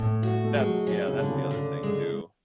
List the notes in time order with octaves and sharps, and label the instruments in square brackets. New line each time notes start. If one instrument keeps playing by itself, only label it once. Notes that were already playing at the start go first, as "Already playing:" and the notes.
Already playing: [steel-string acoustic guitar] A2 [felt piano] A3
[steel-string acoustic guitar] F#4
[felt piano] A3
[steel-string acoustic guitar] G#3
[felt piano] F#3
[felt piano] F#3 [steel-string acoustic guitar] C#4
[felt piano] C#3
[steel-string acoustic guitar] D3
[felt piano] C#3
[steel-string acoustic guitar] D3
G#3